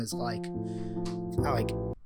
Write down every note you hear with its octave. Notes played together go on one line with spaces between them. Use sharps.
F3
A2
F3
A1